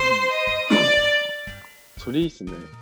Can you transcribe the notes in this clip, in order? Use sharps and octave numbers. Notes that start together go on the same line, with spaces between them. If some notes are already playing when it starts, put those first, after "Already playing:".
Already playing: C5 C6
D#5
D5